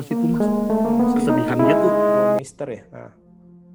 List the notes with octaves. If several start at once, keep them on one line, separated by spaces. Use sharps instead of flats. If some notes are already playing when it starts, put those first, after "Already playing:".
A#3
G#3
A3
A#3
B3
D#4
G#3 E4